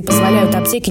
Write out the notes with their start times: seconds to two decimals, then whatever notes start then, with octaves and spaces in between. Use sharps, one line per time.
0.10 A2 G#3 D5
0.25 D5